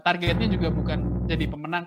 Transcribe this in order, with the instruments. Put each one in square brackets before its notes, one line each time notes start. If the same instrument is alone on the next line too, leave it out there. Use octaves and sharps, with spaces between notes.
[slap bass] B1 G#2 F3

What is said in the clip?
targetnya juga bukan jadi pemenang